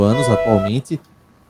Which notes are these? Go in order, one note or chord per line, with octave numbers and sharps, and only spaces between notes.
B4 E5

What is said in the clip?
anos atualmente.